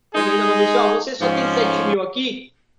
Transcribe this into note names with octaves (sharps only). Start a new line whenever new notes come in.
G#3 D#4 G#4
G#2 F3 C#4